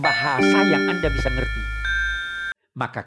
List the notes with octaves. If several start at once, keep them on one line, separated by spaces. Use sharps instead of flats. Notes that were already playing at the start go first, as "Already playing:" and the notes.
F5 A6 C#7
G3 D4 G4 F6 D7
G#1
G6